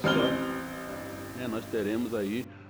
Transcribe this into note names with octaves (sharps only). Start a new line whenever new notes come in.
A1 C4 F6 G7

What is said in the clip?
só, né? Nós teremos aí